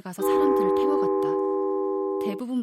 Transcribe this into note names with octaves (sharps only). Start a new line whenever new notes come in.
D#4 G4 B4 G#5 C6